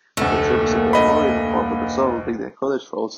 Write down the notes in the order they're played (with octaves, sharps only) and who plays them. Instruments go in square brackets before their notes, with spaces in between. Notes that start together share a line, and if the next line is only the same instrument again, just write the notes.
[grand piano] F1 D2 [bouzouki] A3
[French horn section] A#3
[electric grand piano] D#5 B5